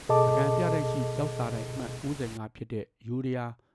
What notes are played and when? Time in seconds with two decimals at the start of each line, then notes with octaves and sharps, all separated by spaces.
0.09 B2 G#4 A4 D#5 A5 D6